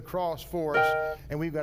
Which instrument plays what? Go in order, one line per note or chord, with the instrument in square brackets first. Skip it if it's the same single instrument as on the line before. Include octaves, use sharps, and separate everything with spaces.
[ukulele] A#4 D#5 G5